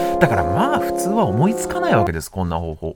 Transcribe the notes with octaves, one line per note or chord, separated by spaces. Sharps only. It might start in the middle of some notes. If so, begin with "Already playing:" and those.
Already playing: C#2 C#3 F3 F4
G#2 F3 F#4
F4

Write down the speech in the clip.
だからまあ普通は思いつかないわけですこんな方法。